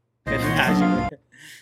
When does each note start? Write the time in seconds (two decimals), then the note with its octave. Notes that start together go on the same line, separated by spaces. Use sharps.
0.27 C2 A#2 C5 D#5
0.43 C#5 F#5 C6
0.67 F#3 A#3 B3 D4 A4
0.81 F4 F5
0.95 B1 G2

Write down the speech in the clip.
غير انها عجيبه